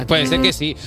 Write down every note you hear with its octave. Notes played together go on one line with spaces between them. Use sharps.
C4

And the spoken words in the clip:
Puede ser que sí.